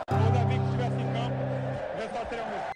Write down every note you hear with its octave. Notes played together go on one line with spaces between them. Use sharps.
G2 C3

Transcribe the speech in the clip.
ou o Davi que estivesse em campo, o resultado seria o mesmo.